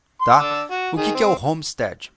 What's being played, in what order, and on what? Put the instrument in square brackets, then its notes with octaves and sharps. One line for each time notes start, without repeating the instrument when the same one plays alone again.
[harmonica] C6
D4 D6 E6
F#4
D#3 G#4
C4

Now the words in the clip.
tá? O que, que é o homestead?